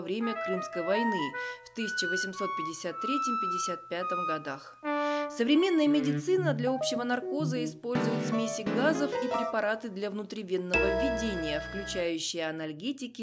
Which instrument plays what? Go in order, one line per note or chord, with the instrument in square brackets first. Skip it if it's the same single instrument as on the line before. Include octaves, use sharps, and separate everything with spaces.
[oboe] G#4
E5
D#5
E5
A#5
B5
B4
[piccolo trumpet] F#6
C#6
E6
D#6
[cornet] D4
[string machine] C#6
D3
[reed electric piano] D3
G5
D#5
B3
F#4
D#3
D#4
[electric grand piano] D3 D#3 G3 A3 B3 D4
D5 E5 C#6
E3 G#3 A3 C4 D4
F4 G#4
B4 C5 A#5
E5 F5 A#5 D6 E6
[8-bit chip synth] B1 E5 G#6 [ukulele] E4 A#4 [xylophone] E7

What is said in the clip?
время Крымской войны в 1853-55 годах. Современная медицина для общего наркоза использует смеси газов и препараты для внутривенного введения, включающие анальгетики,